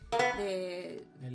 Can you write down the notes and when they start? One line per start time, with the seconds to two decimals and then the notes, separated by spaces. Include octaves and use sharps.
0.12 A#3
0.19 B3